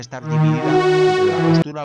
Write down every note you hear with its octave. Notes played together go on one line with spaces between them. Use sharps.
D#3
F#4
E3